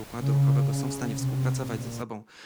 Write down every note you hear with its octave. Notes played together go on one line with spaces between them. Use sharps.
C#3
C#3
C3
A#2